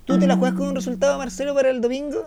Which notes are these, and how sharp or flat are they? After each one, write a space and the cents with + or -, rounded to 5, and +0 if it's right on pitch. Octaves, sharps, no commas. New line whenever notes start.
F#3 +0 E4 +0